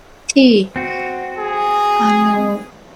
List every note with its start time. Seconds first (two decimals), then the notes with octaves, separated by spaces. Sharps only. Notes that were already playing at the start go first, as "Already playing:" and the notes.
0.76 C4 F#4
1.38 G#4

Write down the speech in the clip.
し、あの、